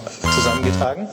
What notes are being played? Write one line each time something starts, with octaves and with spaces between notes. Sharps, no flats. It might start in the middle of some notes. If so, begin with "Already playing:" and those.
E2 C6 F6
F#2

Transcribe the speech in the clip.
zusammengetragen.